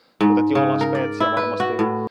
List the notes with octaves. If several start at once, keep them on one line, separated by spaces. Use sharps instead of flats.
G#2
C#3
A#4
D5
E4
B4
F#4
A2